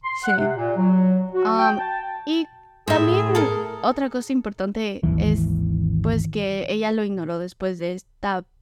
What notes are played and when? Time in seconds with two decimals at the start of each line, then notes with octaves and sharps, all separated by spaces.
0.04 C6
0.23 F#5
0.36 C3
0.56 A#2
0.77 F#3
1.34 F#4
1.58 G5
1.79 A5
2.88 A2 G#4 C5 E5
3.35 A4 A#4
5.03 G#1 D#2 E3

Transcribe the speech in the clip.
Sí. Um, y también otra cosa importante es pues que ella lo ignoró después de esta